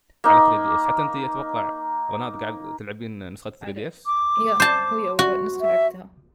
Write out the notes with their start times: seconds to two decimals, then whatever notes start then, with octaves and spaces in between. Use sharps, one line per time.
0.24 A#3 D#4
4.06 D6
4.60 C5 A5
5.19 F#4
5.61 E5